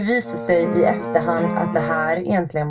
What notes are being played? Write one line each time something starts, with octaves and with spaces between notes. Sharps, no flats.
A#2
F3 G#3
A#2
F3 G#3
A#2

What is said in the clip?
visade sig i efterhand att det här egentligen